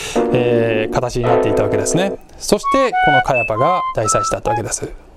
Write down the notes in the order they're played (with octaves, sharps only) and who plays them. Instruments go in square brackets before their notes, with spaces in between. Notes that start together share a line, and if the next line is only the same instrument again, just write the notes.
[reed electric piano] A#3 B3 D4 F4 F#4
C4 F#4 A4 B4 D#5 E5
[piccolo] C#6
F#5
E7
C6
E6
G#5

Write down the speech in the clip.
えー、形になっていたわけですね。そしてこのカヤパが大祭司だったわけです。